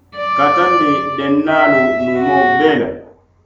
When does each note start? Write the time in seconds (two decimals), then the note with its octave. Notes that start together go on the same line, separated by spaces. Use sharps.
0.17 D5
1.50 E5
2.18 F#4